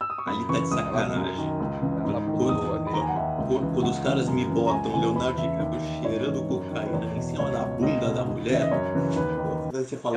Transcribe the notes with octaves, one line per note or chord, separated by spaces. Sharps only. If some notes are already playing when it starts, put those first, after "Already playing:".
E6
D#6
C#6
F#2 B5
C#3 E3 C#6
C#2 D#6
B2
F#2
D#3
C#2
C#3 E3
G#2
D#3
E2 D#6
D#3
B5
D#2 A#5
G#5
F#5
D#3 E5
C#2
C#3 E3
C#2 F#5
C#3 E3
F#2
C#3 E3
A#5
C#2 G#5
C#3 E3 G#5
E2 B5
C#3 E3 E5
D#2
D#3
G#2 C#5
E3
F#2
D#3
B4
E2 C#5
B2
C#2 C#5
B2
C#2 D#5
B2
D#2
C#3 E3 E5
D#5
F#2 C#5
C#3 E3
D#2 B4
D#3